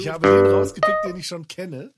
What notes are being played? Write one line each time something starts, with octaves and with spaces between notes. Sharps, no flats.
G2
D#5